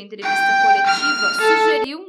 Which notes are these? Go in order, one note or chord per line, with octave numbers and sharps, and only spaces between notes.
G5
F6
A4